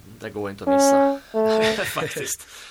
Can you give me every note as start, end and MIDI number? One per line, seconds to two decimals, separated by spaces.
0.68 1.13 61
1.35 1.71 57